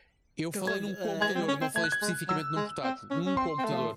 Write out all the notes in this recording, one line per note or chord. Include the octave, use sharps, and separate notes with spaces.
G#6
G#3 G#6
C4
C#4
C4
A3 G#6
F#6
G#6
G#3
F#3 E6
G#3
C4
C#4
C#4
C4 C6
C4
A3